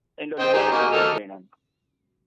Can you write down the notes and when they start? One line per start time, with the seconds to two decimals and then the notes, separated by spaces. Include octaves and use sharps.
0.39 C5 D#5 G5
0.54 D#4 G4 G#4
0.72 A#3 F#4 D#5
0.92 A4 D#5 F6